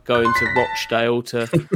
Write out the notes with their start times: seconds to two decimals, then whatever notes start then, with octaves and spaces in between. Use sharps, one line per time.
0.15 F#6
0.25 C6
0.35 B6
0.46 A#6
0.56 A5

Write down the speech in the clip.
Going to Rochdale to